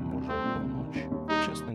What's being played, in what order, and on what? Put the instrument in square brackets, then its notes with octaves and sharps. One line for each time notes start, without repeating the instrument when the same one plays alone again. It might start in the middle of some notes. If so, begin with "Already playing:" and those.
Already playing: [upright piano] C2 A#2 D#3
C2
[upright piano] A3 [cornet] C4
[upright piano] A#2
C2
D#3
D#2
D#2
[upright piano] G3 [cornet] D#4
[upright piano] D#3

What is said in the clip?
можем помочь?». Честно